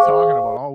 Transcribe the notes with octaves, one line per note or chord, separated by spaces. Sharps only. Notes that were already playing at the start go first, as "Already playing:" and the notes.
Already playing: G#4 C5 F5 G#5 C#6